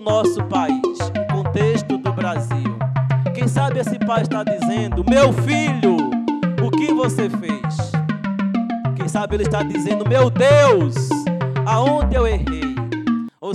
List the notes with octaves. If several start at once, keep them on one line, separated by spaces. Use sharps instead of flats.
G#2
F4
G#2
C4
C4
F4
G2
G#3
D3
G2
D3
G#3
C4
A#2
G#3
A#2
A#2
G#3
C3
C3
C3
F3
C3
C3
D#3
G#3
G#3
D#3
C4
G#3
A#3
A#2
C2
A#3
A#2
A#2
A#3
D#3
A#3
D4
A#3
D4
F3
C3
D#4
D#4
C3
A#3
G#3
G#3
D#3
G#2
D#3
G#3
G3
G3
A#3
A#3
C3
D#3
G#3
D2
D3
D4
D4
G#3
A#2
A#2
F3
A#2
F3
A#2
C3
D4
F3
C3
C3
C3
C4
C2
C2
C2
C4
C4
A#2
D#4
A#3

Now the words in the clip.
nosso país, um contexto do Brasil. Quem sabe esse pai está dizendo: Meu filho, o que você fez? Quem sabe ele está dizendo: Meu Deus, aonde eu errei? Ou